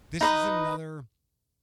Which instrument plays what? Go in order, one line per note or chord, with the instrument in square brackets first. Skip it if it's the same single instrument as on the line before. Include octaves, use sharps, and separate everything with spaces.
[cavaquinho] D#4 B4 D#5